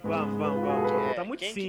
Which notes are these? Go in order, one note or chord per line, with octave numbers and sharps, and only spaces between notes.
G#2 G#3 B3 B4
B4
F4
F#4
G#4
A4
B4
B4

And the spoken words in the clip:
Vamos, vamos, vamos, vamos. É, tá muito quem simples.